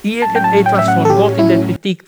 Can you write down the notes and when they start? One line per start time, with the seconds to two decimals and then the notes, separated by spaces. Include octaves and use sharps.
0.22 A2 F#3 C#4 A5
0.36 G5
0.44 A5
0.66 G5
0.79 E5
0.88 F#5
1.05 A4
1.10 G4
1.39 E4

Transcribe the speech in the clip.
irgendetwas von Gott in der Kritik